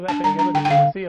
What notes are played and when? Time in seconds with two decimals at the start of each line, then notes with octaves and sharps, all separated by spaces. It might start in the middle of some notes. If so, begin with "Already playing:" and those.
0.08 D4 A5
0.24 G3 A#5
0.39 D4 A#5
0.54 D3 G5
0.65 G5
0.70 D3 F5